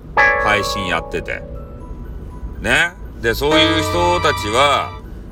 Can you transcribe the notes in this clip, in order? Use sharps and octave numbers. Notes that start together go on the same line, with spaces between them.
A4 B4 C#5 D5 G#5
F#2 D#4 A4 D#5 B5 D6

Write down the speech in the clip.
配信やってて。ね。で、そういう人たちは、